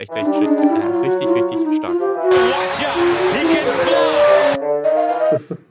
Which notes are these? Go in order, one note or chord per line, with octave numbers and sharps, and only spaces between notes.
E3
D4
G3
D#4
G#3 D4
G3 D4
E4
F#3 F4
F4
F#4
E4
F4
E4
D#4
F4
F3 G4
E3
F#4
F3
F3
F#3
C#3
C#3 F4
D3
F#4
C#3
C#3
C3 E4
C#3
B4
F3 C5
D#3 C#5
D5
C3
C#3
D3
D#3 D#5
F5
E3 F5
D#5